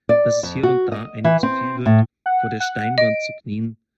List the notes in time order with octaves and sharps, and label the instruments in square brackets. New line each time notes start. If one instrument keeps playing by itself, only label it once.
[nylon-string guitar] D5
F2
F#4
D#5
E3
C4
A2
[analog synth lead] F#5
F#5
[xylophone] D#5 [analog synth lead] D7